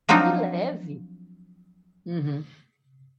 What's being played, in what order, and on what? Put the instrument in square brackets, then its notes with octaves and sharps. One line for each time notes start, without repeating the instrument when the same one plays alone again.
[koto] F3 F#3 C4 D4 D#4 F4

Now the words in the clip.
e leve. Uhum.